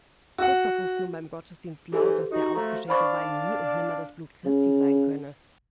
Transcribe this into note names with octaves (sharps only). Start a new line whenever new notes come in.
F#4 F#5
G#2 E3 G4 A4
D#4 F#4
F3 A3 F#4 A#5
D4 C5 D5 F5 B5 C#6
C#3